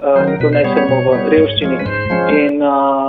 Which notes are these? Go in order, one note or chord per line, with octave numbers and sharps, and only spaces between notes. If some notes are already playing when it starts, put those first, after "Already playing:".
D#3 F#3 C5
A#4
B2 B4
C5
G3 B3 C#5
C#5
B2
G3 B3
G#2
F3 G#3 C#4
B4
G#2 C5
F3 G#3 C#4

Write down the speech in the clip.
in to ne samo v revščini. In